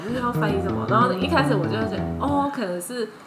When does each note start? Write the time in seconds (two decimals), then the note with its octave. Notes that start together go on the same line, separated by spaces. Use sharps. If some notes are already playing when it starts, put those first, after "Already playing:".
0.08 D1
0.35 D#3
0.49 F2
0.69 A2
0.88 B2
1.01 F#3
1.21 F2
1.38 D3
1.64 A2
1.81 F#2
1.98 E2
2.28 F#2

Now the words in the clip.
这是要翻译什么？然后一开始我就觉得哦，可能是